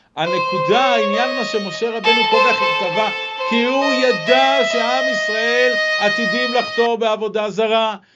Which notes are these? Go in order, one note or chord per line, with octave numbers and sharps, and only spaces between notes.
C5
C#5
D#5
A4
C5
A4
A4
C5
D#5
E5
D#5